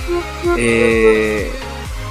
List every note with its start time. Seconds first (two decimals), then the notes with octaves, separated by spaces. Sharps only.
0.08 F4
0.43 F4
0.78 B4
1.02 A4